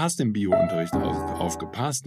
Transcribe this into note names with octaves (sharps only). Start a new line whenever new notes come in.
E5
E2 D3 G3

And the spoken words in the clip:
hast im Biounterricht aufgepasst,